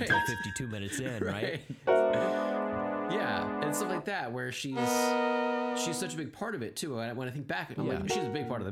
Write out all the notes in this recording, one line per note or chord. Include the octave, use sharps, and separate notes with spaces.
A#5 G6 G#6
G#3 B3 D4 F#4 A#4 C5 E5
B3 A#4 D#5
G3
F#4 A#4 F#5
A#2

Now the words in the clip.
until Right. 52 minutes in, right? yeah, and stuff like that where she's she's such a big part of it too. When I, when I think back, I'm Yeah. like she's a big part of the